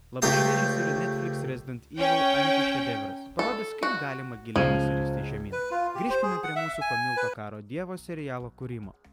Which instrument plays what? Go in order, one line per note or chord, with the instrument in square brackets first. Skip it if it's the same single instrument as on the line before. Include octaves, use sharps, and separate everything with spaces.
[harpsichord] C#2 A3 G4 C5
[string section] C#4 G5
[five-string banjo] A4
F#4
[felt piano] C#2 G#6 D#7 [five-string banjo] F3
[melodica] B4
F4
G4
C5
G#4
F#5
E5
G#5
B4